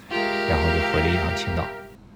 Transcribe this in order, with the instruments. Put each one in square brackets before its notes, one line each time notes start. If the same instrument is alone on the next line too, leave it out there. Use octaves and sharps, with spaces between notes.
[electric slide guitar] G#3 F4 [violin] G4 F5 [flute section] A#4 E5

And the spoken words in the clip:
然后就回了一趟青岛，